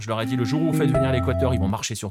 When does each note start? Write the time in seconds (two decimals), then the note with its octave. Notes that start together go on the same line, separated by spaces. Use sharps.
0.21 C4
0.73 D#3
0.94 F2 E5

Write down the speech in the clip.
Je leur ai dit le jour où vous faites venir l'Équateur, ils vont marcher sur